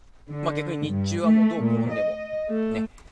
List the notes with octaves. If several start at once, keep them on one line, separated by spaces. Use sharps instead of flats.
D3
G2
A3
A#2
D#5
A3